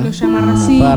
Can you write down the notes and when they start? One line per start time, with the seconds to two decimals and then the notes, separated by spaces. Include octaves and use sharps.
0.23 E4